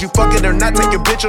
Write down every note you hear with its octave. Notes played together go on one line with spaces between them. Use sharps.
D#3 G#4
G#2
A3 G#4